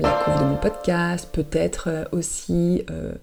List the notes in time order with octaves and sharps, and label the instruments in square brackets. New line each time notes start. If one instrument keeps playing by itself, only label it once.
[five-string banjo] D4 A4 C5 D5 F5